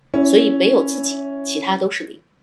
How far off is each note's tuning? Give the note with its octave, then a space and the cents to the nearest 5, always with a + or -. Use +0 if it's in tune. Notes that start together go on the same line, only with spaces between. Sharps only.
C#4 +0 E4 +0 C#5 +45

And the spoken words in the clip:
所以没有自己，其他都是零。